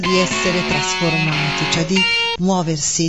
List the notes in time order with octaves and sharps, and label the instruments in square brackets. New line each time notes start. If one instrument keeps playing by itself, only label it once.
[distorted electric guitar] C3 C6
A3 F#4
F#3
C#3 F#3
A#4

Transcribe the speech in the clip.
di essere trasformati, cioè di muoversi,